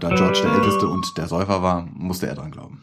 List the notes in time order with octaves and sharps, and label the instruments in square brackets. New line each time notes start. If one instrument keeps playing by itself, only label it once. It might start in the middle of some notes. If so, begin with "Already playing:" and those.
[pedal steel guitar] F#3 [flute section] B4
[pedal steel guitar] G3
[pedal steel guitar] A#3 [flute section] C#6
[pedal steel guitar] G3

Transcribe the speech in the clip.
da George der Älteste und der Säufer war, musste er dran glauben.